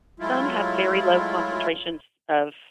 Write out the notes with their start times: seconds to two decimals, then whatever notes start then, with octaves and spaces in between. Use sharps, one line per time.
0.20 F#3 G#3 A3 E4 F4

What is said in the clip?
Some have very low concentrations of